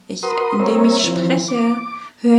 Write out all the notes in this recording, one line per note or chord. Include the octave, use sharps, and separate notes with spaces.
F#4 A#4 B4 C6 D#6
G3 C4 A#4 C#5 E5
E3 F3 C4
D6